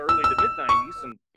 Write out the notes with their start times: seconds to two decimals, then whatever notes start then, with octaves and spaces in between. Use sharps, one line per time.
0.09 E6
0.24 E6
0.38 E6
0.69 C#6